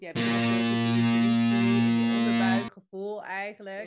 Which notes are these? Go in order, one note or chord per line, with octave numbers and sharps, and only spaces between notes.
A#3 F4